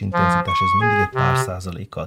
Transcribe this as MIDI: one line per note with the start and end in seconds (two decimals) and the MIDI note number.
0.13 0.40 53
0.48 0.79 85
0.80 1.04 68
1.15 1.41 48